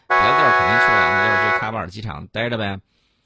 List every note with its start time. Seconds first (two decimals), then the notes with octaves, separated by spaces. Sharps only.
0.10 F#4 B4 C#5 E5 F#5 G#5